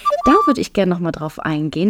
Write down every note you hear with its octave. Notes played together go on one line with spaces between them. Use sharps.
D6
D5
F5
D6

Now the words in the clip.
da würde ich gerne nochmal drauf eingehen.